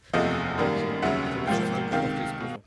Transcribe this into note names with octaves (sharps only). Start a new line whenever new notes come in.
F#1 E2 C3 F3 A3 D#5 F5
G#1 F#2 D#3 G3 A#3
F1 D#2 C#3 F#3 E5 F#5
G#1 G#2 F3 A#3 F5 G5
C#2 C3 D#3 F5 G5
B2